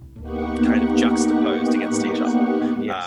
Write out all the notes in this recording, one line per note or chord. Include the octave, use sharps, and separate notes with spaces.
A#3 B3 D#4 G4 F#5 C#6